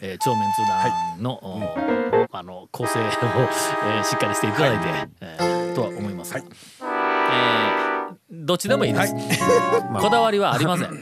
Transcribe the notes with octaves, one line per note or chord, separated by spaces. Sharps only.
A5
D#5
C#4 D#4 F5
A#3 B3 C5
A#2 F#4 G#4 A#4 C5 A5
D#4 E4 G4 G#4 D#5
F3 F4 A4 C5
B3 D4 E4 F#4 G4 A#4
B2 G#3 E5 F5
A#2 C#4
F#3 D4 F4 C#5
G4
G#5 B5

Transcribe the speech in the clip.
えー超メンツー団の、おあの構成を、えーしっかりしていただいて、えーとは思いますが、えーどっちでもいいです。こだわりはありません。